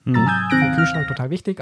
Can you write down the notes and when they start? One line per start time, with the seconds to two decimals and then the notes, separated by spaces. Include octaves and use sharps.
0.14 G#2 C3 F#3 A#5 E6 A6
0.26 G#5 D#6 E6 G6 G#6
0.50 D2 D#3 C4 F#6 A#6 D7
0.62 F5
0.78 F6
0.94 A#6